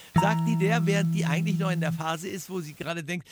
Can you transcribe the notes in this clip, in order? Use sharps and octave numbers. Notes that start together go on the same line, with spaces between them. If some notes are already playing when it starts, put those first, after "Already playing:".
E3 A#5